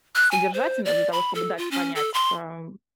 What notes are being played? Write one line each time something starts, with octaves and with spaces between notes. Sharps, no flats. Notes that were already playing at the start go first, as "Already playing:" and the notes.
F#6
G#5
C5
D5
B5
A4
F4
C#4
A4
C6